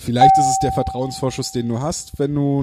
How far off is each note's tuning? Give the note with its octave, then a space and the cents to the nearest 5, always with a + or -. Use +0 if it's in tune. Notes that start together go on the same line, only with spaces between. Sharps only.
G5 -30